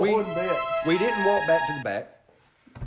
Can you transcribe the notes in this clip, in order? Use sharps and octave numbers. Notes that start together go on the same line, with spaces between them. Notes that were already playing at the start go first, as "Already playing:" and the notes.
E5 C6 E6
G#5 A#5 G#6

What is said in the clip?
we- one bit. we didn't walk back to the back